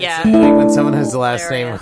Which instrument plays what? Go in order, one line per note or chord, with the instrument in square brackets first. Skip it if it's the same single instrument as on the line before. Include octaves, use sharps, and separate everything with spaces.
[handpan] A3
E4
D4